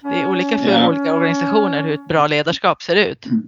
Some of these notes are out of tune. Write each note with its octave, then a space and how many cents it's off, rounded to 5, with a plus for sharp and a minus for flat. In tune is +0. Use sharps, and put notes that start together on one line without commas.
C#4 +25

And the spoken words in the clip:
Det är olika för ja. olika organisationer hur ett bra ledarskap ser ut.